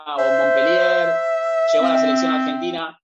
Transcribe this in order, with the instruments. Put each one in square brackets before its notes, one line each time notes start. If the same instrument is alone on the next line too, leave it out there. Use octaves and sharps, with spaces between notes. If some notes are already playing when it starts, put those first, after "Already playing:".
[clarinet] C5 [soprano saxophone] E5
[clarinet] C4